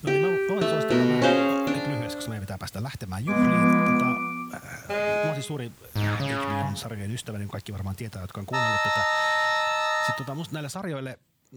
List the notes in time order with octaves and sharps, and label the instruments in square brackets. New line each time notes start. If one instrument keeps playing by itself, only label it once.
[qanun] G4
A3
B2 A#4
C#4 G#4 C5 F5
D4
[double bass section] F3 B3 [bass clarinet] G#3 [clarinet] D6
[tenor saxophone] G#3
[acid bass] G#2
C#3
[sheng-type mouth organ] D#5 A5 A#5 E6